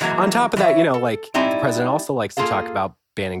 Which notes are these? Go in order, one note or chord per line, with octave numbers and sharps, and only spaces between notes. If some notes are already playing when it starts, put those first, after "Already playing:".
E3 F#3 G#3 A#3 F#4
E3 C#5 E5
A4
G3 C4 D#4 E4 D5 G#5
A#3 F4 G#4 A4 F5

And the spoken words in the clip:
On top of that, you know, like the president also likes to talk about banning